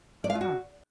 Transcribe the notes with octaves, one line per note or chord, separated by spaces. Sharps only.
D5
F5
F4
F#4